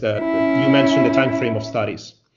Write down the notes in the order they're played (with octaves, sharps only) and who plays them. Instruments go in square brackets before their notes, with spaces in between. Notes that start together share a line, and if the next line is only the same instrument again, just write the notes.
[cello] C#4 E4